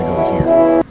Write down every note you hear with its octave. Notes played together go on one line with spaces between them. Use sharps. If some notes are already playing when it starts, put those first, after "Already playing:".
Already playing: E2 B2 F#3
E4
E2 C#3 E3 E4